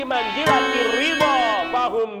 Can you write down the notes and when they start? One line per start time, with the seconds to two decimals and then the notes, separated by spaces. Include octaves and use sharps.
0.12 A3 C#4 A5
0.46 C4 C#4 F#4 A4 G6 G#6
1.20 D#4 C5
1.62 E4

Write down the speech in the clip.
bi manzilati ridha fahum